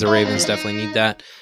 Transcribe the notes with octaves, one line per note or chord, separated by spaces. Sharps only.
E4
D#4
C4
F3
D#4